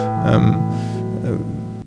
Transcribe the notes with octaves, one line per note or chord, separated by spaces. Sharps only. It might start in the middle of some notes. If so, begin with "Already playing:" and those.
Already playing: A2 B4
E3
A2
B2
F#3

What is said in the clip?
Ähm, äh,